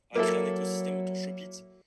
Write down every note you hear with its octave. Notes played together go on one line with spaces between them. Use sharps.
F#3 A#3 E4 A4